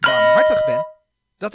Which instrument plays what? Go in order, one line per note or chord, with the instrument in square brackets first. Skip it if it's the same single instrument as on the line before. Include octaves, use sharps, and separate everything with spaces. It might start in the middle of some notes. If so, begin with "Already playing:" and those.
[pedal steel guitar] D#5 B5 F6